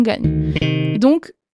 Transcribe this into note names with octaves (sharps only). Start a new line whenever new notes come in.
D2 D#3
D3
C3 D#3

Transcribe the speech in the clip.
gagne. Et donc